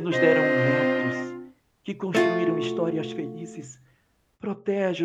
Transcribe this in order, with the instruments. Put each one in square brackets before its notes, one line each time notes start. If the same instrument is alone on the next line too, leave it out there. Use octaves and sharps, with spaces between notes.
[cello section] C4 D4 [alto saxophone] F4 [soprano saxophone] C5 [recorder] D#5
[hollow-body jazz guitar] A3 F4 F#4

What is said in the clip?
nos deram netos, que construíram histórias felizes. Protege